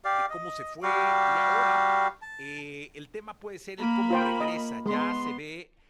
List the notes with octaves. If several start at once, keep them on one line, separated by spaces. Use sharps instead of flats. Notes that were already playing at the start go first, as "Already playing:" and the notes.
G4 D5 F5
D#5
G3 F#4 G4 F5
A5
A#3 B5
F4 C5 G5
D#5
G#3 B3 C6